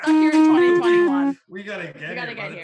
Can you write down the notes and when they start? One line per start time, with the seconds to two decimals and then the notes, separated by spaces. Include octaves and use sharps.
0.07 D#4
0.32 D#4
0.57 F4
0.83 F4
1.08 C#4